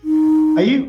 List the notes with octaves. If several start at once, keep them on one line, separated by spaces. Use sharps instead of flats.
D#4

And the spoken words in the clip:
Aí,